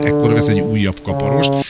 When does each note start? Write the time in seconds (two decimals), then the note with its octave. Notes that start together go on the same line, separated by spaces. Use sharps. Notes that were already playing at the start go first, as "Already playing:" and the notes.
Already playing: D3
1.08 C#3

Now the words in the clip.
ekkor vesz egy újabb kaparost.